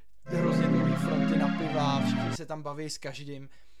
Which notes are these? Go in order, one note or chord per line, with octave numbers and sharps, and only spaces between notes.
C#3 E3 G3 A#3 C#4 C5 E5
C3 E3 G3 A#3 C#4
E3 G#3 C4 C#5 F5
F3 G#3 C#4
C#3 F3 C4 E5 G5
A#2 G3 A#3 C#4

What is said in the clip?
hrozně dlouhý fronty na piva, všichni se tam baví s každým.